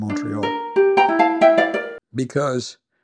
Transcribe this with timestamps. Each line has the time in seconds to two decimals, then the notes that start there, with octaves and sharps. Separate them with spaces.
0.09 D4
0.43 A#4
0.76 G4
0.97 G5 A#5
1.09 E4
1.19 F5 A5
1.41 E4 E5 G5
1.58 D5 F5
1.74 A#4 D5